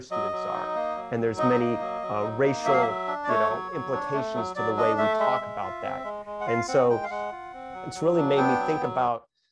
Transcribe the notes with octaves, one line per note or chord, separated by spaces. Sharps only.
F#3 D#5
F#3
D#4
A#3
F#3
F#3
D#4 D#5
A#3
F#3
F#3
D#4
A#3
F#3 E5
F5
F#3 E5
D4
D5
A3 C#5
F#3
F#3
D4
A3
F#3
F#3 D5
D4 D#5
A3 E5
G#3 E5
G#3
F4
C4
G#3
G#3
F#5
F4 F5
C4 F#5
G#3 G5
F5
G#3 F#5
F4
C4
F#3
F#3
D4
B3 G5
F#3
F#3